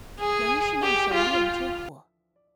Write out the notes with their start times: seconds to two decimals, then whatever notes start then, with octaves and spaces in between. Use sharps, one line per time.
0.20 G#4
0.82 G4
1.14 F4